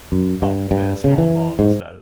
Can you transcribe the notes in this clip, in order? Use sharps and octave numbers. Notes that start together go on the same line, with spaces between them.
F#2
G2
G2
C#3
E3
G#2